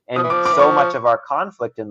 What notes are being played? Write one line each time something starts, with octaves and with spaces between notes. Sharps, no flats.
F3 D#6
E3
F3 D6
D6
E3
F3 C#6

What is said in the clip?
and so much of our conflict in